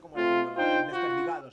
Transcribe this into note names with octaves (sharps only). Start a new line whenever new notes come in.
A3 C4 F4
D4 D#4 F4 C5 G5
F4 F#4